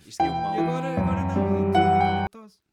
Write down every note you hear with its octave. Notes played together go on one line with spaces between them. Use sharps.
E3 G5
E3
F#2
G3
E3 F#5
G5